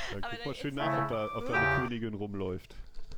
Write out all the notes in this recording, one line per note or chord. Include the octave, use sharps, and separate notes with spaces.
C#3 A3 E4
D6
E2 C#3 G4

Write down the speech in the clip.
Dann Aber guck mal schön nach, ob da, ob da eine Königin rumläuft.